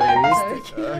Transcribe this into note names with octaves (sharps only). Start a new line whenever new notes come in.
G#5
G5
A#5
F5
C6